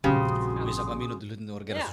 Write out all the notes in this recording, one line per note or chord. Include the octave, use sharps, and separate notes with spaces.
A#1 C#3 G3 C4 F#4 G4 C6 D#6